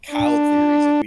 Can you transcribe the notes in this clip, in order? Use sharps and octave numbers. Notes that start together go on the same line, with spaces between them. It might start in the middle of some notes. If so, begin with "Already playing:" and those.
D4